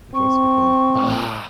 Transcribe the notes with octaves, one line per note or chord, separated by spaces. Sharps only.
C4 C#6